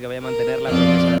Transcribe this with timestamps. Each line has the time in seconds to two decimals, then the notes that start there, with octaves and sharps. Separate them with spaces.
0.21 A#4
0.67 F2 F4 D5